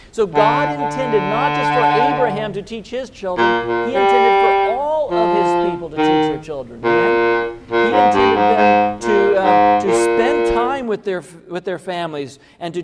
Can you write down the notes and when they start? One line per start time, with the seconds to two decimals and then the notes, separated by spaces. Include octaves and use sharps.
0.35 D3
0.77 D3
3.38 A#2
3.66 A#2
3.95 G3
5.11 F3
5.98 D#3
6.84 A#2
7.71 A#2
7.92 G#2
8.14 G2
8.35 G#2
8.57 G#2
9.01 A#2
9.44 G#2
9.86 A#2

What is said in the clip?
So God intended not just for Abraham to teach his children, he intended for all of his people to teach their children. Amen? He intended them to, um, to spend time with their, with their families and to